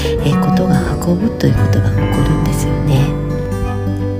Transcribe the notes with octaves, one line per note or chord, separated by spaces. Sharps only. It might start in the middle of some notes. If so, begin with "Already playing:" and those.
A#4
F#3
F2
A2
D3 F3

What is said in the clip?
え、ことが運ぶということが起こるんですよね。